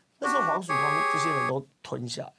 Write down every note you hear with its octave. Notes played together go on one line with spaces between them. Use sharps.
D4 F#4 G4
G4 G#4 C#5